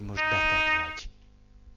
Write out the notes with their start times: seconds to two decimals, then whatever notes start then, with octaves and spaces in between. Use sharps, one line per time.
0.18 D#4